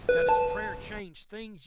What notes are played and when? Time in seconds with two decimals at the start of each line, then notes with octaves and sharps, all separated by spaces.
0.09 B4
0.29 A5